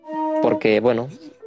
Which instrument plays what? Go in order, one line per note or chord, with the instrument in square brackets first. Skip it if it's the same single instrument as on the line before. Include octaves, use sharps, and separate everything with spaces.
[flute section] D#4 D#5 A#5